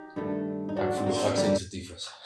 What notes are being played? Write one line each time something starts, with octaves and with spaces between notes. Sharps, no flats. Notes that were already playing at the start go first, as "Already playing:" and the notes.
Already playing: D#4 G4
G2 D#3 A3
D#4
D4 F#4
C4
A#3
C4
D3 G3 A#3